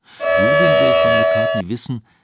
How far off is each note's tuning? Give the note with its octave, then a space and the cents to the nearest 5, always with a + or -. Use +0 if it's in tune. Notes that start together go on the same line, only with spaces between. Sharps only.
C#5 +45 E5 -25